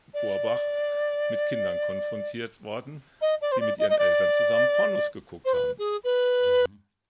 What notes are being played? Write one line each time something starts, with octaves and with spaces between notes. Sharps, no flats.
D5
D#5
D5
C5
D5
D#5
D#5
D5
C5
B4
G#4
B4